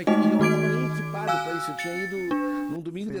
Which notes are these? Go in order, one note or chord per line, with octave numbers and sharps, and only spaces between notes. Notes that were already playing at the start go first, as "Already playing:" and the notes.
G#3 A3 D#4 D#5
D#3 F#4 D6 G#6 D7
F5 G#5 E6 F#6
A6 C#7
D4